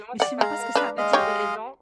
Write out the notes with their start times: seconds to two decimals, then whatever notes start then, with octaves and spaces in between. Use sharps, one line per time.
0.20 D5 F#5
0.41 G#3 F5 A#5
0.75 D4 B4
0.98 G#3 D#5 F5
1.13 G4 C#5